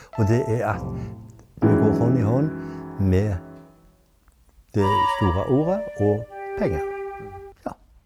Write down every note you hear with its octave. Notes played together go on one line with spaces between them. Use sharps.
E5 A5
B1 F2 A2 C3
F#2 D#3 E3 G#3 E4
C#5 A#5 B5 D6
D5
G4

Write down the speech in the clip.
Og det er at vi går hånd i hånd med det store ordet og pengene. Ja.